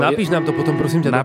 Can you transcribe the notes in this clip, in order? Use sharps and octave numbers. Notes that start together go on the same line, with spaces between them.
E3 F#4